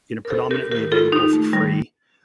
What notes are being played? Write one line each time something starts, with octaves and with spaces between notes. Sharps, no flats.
A#4
D#2 A4 C5
G4 A#4
D#3 G4 A#4
F4 A4
D#2 D#4 G4
A3
D#3 G3